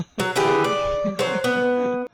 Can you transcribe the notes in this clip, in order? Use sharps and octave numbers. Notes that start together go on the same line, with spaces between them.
F#3
D3 E3 G4 G#4
D5
F#3 C5
B3